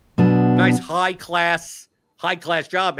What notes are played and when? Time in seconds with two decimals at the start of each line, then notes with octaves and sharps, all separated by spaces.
0.18 B2 F#3 B3 D4